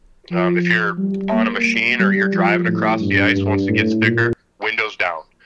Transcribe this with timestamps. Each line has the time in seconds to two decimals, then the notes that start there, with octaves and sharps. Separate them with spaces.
0.31 F3
0.98 G3
1.32 A#3
1.99 G3
2.33 F3
2.68 A2
3.01 G2
3.35 G2
3.68 A2
4.02 A#2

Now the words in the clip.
um, if you're on a machine or you're driving across the ice once it gets thicker, windows down,